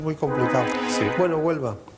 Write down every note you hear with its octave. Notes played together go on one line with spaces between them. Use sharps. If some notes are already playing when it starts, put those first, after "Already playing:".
B3 C4 D#4 G#4 B4